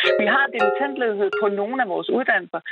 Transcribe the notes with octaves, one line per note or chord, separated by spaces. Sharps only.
F#4 G#4 C5 C#5 D#5
G4 G#4 C5 F#5 G#5
G#4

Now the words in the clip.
Vi har dimittentledighed på nogle af vores uddannelser.